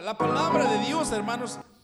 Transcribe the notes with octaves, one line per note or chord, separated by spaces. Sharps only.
G#2 D#3 F#3 B3 D#4 C#6
D#6
C#6
C#3 G#3 B3 B5
G#5